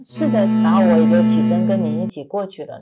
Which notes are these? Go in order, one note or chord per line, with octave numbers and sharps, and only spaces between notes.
B2 A3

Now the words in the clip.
是的，然后我也就起身跟您一起过去了。